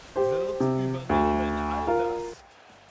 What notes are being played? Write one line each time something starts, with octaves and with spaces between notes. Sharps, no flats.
G4 C5
C3
D2
F4 A#4